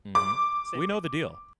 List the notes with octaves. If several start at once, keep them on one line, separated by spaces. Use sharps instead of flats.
D6